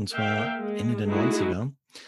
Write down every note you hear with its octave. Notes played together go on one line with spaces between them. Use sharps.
A#3 E5 F5 G5
G#3
G#3 A3 D#4 E4 F#4 G#4